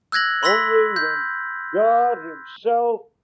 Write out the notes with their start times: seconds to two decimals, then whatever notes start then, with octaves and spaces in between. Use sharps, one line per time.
0.12 E6 F#6 G#6 A#6 F#7
0.43 B5 C6 E6 A#6 B6
0.96 G6